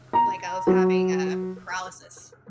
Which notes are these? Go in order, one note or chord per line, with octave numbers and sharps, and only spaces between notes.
A#5
F#3